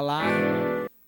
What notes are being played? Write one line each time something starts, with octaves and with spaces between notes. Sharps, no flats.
E1 G#2 A3 D4 F#4 B4